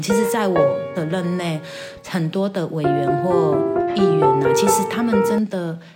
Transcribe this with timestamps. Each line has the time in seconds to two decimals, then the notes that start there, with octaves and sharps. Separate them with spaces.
0.10 A#4
0.56 C#5
2.84 F4
3.07 F4
3.30 G4
3.52 E4
3.76 F4
3.98 G4
4.22 A4
4.45 A#4
4.67 A4
5.12 A#4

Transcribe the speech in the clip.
其实，在我的任内，很多的委员或议员呐、啊，其实他们真的